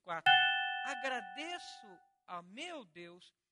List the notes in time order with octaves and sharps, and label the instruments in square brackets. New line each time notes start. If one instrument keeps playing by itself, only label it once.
[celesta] F#5 G5 F#6 A6 E7 G7